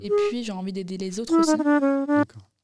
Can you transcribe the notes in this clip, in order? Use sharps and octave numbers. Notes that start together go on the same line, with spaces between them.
G#4
E4
D#4
D#4
D4
C#4
D4